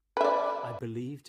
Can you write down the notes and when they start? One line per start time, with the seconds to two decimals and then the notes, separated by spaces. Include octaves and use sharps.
0.17 B4
0.21 E5
0.24 D5